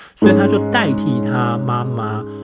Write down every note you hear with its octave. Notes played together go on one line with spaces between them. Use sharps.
G#2 G#3 C#4